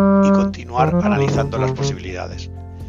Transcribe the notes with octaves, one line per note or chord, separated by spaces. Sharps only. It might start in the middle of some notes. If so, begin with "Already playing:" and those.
Already playing: G3
D#3
F3
G#3
C#3
C#3
C3
C#3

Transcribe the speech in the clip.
Y continuar analizando las posibilidades.